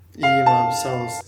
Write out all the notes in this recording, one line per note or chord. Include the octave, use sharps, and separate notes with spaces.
F5
A5